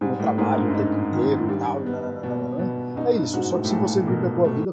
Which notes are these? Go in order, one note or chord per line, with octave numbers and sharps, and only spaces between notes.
G#2 G3
A2
G#2 A#3
G2
F#2
G2 D#4
D#3
G2 G3
B3
B2
B2
F#2 D#4
G2
G#2 F#4
A2
A2
A#2 A4
B2 A#3
A3